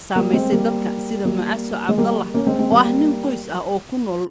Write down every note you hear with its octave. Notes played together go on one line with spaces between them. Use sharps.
G3 A#3
G#3 C4
G3 A#3
G3 A#3
G#3
G3 A#3
A#3 C#4
G#3 C4
G#3 C4
G3 A#3